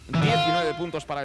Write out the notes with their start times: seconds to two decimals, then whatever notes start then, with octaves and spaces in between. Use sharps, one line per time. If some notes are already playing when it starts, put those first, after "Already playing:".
0.15 E3
0.22 D3
0.29 F4